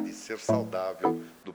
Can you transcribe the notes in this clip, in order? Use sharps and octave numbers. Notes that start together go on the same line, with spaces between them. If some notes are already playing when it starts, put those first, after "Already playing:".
Already playing: A3 C4 D#4
A2 F#3 A3 E4
E3 B3 E4 A4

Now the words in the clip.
de ser saudável do